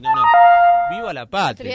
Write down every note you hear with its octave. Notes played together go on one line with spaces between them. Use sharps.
A5
D#6
A#5
F5